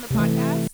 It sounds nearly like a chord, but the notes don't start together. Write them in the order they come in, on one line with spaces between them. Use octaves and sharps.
C3 A3 E3